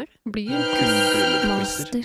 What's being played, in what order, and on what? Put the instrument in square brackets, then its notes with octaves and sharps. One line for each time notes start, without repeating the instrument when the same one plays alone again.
[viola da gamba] D#4 B4 C5 [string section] G5 F6 G6